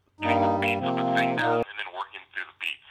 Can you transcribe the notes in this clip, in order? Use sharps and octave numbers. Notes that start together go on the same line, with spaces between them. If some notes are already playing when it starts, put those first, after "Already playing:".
G2 G3 A#3 D#4
D#4
A#3
C3 F3 A#3 C4
A#2 A#3 D#4
A#4